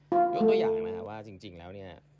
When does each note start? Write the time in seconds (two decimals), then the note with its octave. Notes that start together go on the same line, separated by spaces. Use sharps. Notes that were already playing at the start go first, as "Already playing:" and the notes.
0.12 F4
0.41 A3